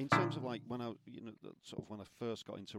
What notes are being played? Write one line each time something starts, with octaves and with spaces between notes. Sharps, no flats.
A#2 D3 F3 D4 E4